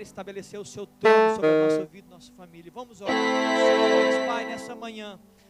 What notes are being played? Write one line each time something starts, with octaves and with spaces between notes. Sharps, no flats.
A3
D#3
A3 C4 E4 B6